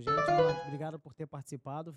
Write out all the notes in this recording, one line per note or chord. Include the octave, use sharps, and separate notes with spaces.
A4
D5
F4
B4
G#5